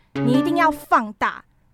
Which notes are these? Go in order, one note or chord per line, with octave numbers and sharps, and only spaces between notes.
C#3
D4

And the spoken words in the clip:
你一定要放大。